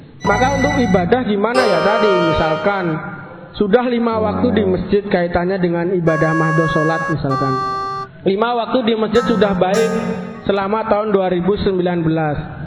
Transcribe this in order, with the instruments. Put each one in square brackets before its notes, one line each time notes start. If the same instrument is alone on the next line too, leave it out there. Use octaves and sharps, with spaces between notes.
[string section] A1 F#5 B6 [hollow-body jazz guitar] F2 B5
[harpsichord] G4 C5 D5 [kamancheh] A#4 D#5
[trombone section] F#2
[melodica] C#5
G4
[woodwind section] D3 F3 F#3 [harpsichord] C4
[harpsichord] G#4 D#5 G5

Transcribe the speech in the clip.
maka untuk ibadah gimana ya tadi? Misalkan sudah lima waktu di masjid kaitannya dengan ibadah mahdoh sholat misalkan. Lima waktu di masjid sudah baik selama tahun 2019